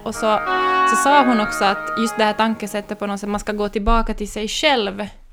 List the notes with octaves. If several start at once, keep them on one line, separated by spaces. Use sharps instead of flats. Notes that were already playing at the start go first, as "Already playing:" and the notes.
Already playing: D#3 G#3
A#3 D#4
D#3 A#3 C#4 F#4
D#4 G#4
A#4 D#5
D#3 G#3 A#4 D#5
G#4 C#5